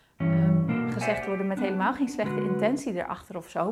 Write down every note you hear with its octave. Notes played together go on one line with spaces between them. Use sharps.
G2 E3 C#4
B2 A#3 D4 A4
G4 C5 D5 E5 F#5 G#5
G4
B3 D4
D3 G#3 F#4 B4